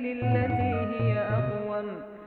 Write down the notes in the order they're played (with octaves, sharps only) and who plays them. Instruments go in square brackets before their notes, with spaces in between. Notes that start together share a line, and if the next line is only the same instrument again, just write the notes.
[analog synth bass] A#2 [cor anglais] F#5
[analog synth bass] A2
G2
[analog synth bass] A2 [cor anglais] F#5
[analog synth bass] G2
[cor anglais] D#5
[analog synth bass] A#2
A#2
C3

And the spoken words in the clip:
للتي هي أقوم